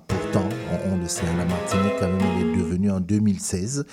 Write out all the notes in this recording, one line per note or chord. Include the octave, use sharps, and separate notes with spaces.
D#3 E3 G#3
F3
G2 B2 F3
C3 G#3
C4 B4 E5
A#3 G#4